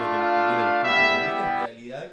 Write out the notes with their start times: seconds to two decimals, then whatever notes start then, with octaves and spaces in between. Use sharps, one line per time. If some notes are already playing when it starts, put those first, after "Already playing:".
Already playing: A3 D4 F4
0.17 F5
0.83 G3 B3 E4 G4 E5